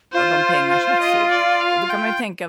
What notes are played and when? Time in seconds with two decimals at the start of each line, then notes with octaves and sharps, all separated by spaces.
0.13 F4 C5
0.72 C5
1.01 D#5
1.31 D5
1.61 F5
1.90 G5